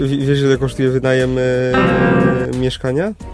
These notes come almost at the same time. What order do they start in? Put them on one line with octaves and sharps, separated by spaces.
C4 G3 F3 C#3 A#3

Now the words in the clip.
wiesz, ile kosztuje wynajem e, mieszkania?